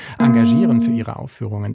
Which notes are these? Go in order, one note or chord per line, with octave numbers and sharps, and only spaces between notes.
A#3